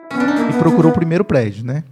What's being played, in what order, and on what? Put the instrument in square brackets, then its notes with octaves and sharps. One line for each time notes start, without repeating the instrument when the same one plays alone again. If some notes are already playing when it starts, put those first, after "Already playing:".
Already playing: [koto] E4
[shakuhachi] B3 [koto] C#4
[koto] D4
D#4
[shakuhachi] A#3 [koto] E4
[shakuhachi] B3
B3
B3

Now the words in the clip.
E procurou o primeiro prédio, né?